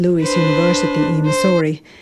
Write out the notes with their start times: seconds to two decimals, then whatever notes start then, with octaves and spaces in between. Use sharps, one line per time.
0.21 D4 B4 C5
1.26 C5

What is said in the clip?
Louis University i Missouri